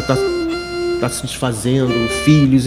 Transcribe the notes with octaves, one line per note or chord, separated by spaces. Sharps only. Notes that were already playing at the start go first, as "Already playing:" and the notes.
Already playing: F5
G4
F4
E4
F4 F5
G4
F4 D5
G4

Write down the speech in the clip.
tá, tá se desfazendo, filhos,